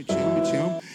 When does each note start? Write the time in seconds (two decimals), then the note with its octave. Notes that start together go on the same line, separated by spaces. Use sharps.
0.09 F#2 E4
0.37 E3